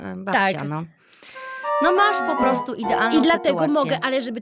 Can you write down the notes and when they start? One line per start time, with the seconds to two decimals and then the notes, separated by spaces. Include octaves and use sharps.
1.35 C5
1.64 D5 A#5
1.95 C#4 F#4 F5
2.37 G#3 B3 B5
2.83 F4 A#4 F#5 A5 B5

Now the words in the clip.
e, babcia, Tak. no. No masz po prostu idealną I dlatego sytuację. mogę, ale żeby